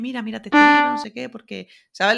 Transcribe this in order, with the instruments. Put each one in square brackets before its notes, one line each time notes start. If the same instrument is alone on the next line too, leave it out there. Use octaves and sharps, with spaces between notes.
[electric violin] D4